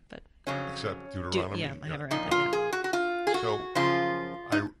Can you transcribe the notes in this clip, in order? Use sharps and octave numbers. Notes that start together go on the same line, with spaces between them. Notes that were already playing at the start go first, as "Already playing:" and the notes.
F2 C#3 F#3 C#4
A#2 F3 D#4
F4
G#4
F#4
F#4
F4
G#4
F#4
F#2 C#3 F3 F4
D#4